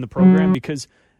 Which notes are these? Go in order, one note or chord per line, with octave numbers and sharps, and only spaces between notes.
F#3